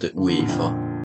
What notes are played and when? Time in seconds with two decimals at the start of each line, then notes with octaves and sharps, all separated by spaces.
0.17 D3
0.28 D3
0.39 A#2
0.49 F2